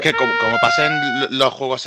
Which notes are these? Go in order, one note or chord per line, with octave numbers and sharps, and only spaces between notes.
A#4
F5
F#5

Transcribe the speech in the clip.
que como, como pasen los juegos